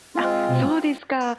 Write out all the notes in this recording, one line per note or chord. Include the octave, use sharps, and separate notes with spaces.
G#3 C4 F4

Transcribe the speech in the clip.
あ、うん。そうですか。